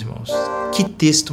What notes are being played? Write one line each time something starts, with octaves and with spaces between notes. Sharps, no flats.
A#3 D4 G4 C5 D5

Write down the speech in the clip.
irmãos? Que texto